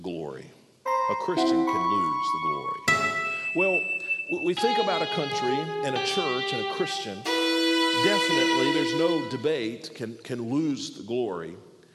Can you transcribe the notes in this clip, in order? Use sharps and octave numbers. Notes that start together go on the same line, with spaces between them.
C5 A#5 B5
C4 E4 F#5
B5 C#6
E5
E7
G#4
G4
E4 B4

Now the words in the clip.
glory. A Christian can lose the glory. Well, we think about a country and a church and a Christian, definitely, there's no debate, can, can lose the glory.